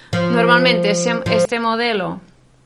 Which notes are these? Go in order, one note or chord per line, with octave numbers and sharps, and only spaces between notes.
F3
F3